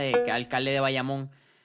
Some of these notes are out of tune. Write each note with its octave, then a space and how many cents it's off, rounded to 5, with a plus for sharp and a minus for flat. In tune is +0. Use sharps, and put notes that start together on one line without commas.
B3 -30